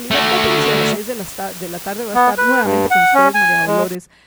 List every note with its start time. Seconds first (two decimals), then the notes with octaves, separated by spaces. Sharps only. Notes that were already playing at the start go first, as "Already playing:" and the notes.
0.11 A3 F#4
2.15 B3
2.38 B4
2.64 G2
2.91 F#5
3.14 C#4
3.34 G#5
3.67 G#3